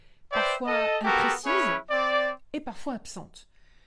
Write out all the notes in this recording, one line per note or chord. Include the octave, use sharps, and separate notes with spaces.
B4 C5 D5 E5 G5
A4 D#5
B3 F#4 G4 A4 A#4
C#4 E4 G#4 B4 C#5
C4 D5